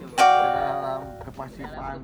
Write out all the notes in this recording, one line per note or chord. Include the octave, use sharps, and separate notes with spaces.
F#4 D5 F5 G5